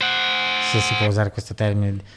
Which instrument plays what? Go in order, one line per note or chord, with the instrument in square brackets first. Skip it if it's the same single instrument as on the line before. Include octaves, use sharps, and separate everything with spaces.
[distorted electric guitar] C5 F#5